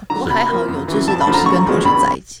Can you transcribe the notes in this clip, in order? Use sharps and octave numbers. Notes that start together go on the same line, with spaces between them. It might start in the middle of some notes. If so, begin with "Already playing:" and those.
D3 F#3 A#5
C3 B5
F3 A#3
F#2
C#3 E3
F2 A5
B5
D3 F3 A3
A#5
C#3 C#6
F3 G#3 B3
G2 B5